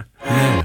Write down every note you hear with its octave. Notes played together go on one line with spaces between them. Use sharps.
A#3 C#4 F4 G#4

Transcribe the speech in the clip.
Naja.